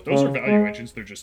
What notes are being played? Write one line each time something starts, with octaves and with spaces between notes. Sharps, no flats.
C#3
G#3